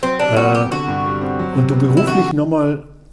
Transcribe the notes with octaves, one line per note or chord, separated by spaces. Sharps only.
F#3 C4
C3 D4
B3 F#4
C3 G4
D3 F#4
G2
G3
C4
F#3
C3
B3
C3
E4
D3 F#4